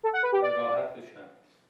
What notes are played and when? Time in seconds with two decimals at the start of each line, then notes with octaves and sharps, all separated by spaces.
0.03 A4
0.13 F#5
0.23 B4
0.32 G4
0.42 D5